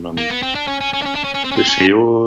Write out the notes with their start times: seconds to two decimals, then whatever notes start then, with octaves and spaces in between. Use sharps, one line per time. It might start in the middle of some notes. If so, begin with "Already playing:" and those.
0.18 A#3
0.30 B3
0.43 C4
0.55 D4
0.67 C#4
0.81 C#4
0.93 C#4
1.02 D4
1.06 C#4
1.15 D4
1.24 C#4
1.34 C#4
1.44 C4
1.51 C#4
1.56 C4
1.69 C#4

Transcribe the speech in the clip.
men det skjer jo